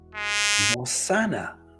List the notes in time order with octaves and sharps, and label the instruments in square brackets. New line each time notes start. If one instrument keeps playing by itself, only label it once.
[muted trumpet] G#3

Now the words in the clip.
nos sana.